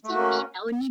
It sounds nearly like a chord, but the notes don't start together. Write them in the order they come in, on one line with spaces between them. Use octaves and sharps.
A3 F#4 A#3 C#4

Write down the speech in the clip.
achieve ni. Tahun ni